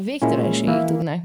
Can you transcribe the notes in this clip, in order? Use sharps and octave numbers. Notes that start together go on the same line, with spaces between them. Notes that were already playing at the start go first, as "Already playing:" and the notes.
A#2 G#3 C#4 E4
E3 A#3 E4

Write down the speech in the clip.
végtelenségig tudnák